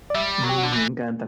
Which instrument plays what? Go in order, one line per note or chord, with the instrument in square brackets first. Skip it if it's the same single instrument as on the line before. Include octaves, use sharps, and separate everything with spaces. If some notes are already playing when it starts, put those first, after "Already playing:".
[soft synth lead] D5
[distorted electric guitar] G3 [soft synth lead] E5
[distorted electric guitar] F#3 [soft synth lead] A#4
[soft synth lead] G4
F#4
[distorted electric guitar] D3
E3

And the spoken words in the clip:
Mm, me encanta